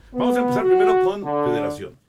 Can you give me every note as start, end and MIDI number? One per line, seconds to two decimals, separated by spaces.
0.14 0.58 59
0.61 1.05 66
1.22 1.73 50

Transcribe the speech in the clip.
Vamos a empezar primero con federación,